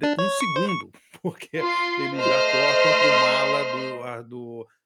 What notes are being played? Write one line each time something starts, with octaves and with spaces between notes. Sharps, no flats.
D4
C#5
C#6
C5
C#6
F4 C6
A3 C5 D#5 C6 F6